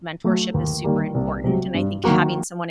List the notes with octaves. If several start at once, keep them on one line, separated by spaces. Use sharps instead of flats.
F#3 A3
D#2
D#3 G3 A#3
C2
C3 F#3
G2
D#3 F#3 A#3 F#4